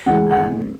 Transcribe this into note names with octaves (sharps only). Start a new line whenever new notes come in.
D2 C#3 E3 G#3 F#5
F#5